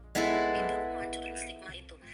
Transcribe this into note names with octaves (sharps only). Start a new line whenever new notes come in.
G#3 B3 E4 A4